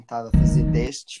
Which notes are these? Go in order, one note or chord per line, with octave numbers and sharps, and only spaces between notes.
D#3